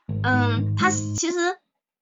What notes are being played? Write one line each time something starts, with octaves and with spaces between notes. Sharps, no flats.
G#1
G#2
G#1
G#2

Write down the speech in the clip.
嗯，她其实